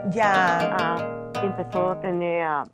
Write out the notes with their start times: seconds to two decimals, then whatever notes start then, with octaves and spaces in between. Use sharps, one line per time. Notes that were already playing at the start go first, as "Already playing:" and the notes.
Already playing: B2 G3 A#3
0.22 D#3 G#3 B3
0.34 A#3 C#4
0.47 B3
0.59 D#3 G#3 A#3
0.79 A#3
0.97 A#2 G#3
1.35 A#2 G#3 B3
1.72 D#3 G#3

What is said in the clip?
ya. Ah, empezó a tener